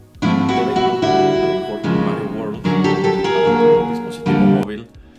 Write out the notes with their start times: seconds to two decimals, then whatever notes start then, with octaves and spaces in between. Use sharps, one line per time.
0.22 G#2 F3 A3 C4 D4 E4
0.49 E4 F#4
0.76 E4 F#4
1.02 D2 D3 G3 E4 F#4
1.83 D#2 C#3 F3 G#3 C4
2.64 F#2 D3 F#3 G#4 A#4
2.84 G4 A4
3.04 G4 A4
3.24 G#4 A#4
3.45 D2 D3 F#3 A#3
4.26 F2 D3 G3 A#3